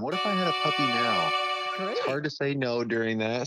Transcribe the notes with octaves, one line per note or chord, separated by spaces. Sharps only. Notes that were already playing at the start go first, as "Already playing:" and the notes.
F#4 D5